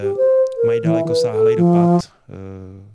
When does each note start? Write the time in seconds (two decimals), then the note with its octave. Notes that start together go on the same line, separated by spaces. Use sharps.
0.01 G4
0.17 C5
0.57 A#4
0.83 E3
1.08 B4
1.32 A4
1.57 F3